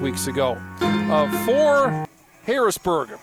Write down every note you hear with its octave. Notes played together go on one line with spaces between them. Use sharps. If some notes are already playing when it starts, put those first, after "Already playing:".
Already playing: F#2 F3 F#4
G#2 F3 F4
F4
D#3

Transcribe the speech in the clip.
weeks ago. Uh, Harrisburg,